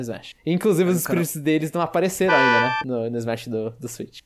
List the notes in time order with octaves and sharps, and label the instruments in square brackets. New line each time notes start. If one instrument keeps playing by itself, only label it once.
[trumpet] B4 [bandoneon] A5 D6 G6